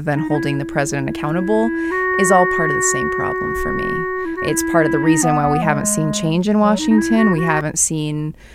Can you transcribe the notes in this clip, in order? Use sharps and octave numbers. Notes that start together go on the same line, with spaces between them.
D#4
D#4
E4
F#4
E4
F#4
E4
D#4
B3
B3
G#3
F#3
D#4
D#4
E4
F#4
E4
F#4